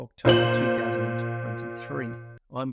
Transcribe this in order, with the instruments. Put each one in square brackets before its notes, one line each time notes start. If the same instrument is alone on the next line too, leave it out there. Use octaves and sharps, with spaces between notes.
[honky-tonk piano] A#2 F4 C5 F#7